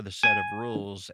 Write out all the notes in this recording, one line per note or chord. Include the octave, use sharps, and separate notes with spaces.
G#5